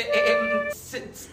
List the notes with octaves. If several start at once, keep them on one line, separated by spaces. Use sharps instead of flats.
D5